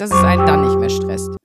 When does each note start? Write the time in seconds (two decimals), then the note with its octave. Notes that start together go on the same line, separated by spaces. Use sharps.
0.11 F2 F#3 C5 C#6 D6
0.37 G4 G5 E6